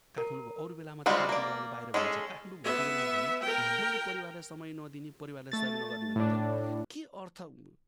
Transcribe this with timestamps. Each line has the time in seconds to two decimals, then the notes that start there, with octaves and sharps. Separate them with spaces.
0.18 A#4
1.06 G3 G#3 C4 F4 F#4
1.29 A#3 D5
1.94 G#3 C#4 G#4 A4
2.65 B3 E5
3.43 A#4 G5
5.52 A3 A6
6.16 A2 D4